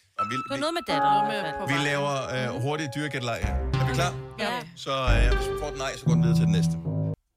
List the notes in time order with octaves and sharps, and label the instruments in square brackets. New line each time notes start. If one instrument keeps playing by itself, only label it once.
[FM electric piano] E6
[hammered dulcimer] C#4 G#4 F#5
[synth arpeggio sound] C2
C3
G1
G4
[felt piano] E2
G#1